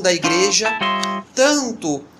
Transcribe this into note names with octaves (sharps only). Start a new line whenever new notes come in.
D4 F4 G4 A4 C#5
E4 A5
G3 F4 C#5 D#5 E5 C6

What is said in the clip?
da igreja tanto